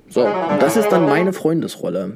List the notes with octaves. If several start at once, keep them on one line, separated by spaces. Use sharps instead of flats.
D3
G#3
F#3
E3
D3
C#3
A2
C#3
G#3
E3
F#3
G#3
A3